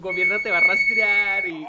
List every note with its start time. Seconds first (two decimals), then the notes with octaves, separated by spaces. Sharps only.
0.10 C#7